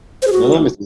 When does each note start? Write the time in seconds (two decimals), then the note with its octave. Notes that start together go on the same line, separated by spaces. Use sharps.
0.22 C5
0.27 G#4
0.32 F#4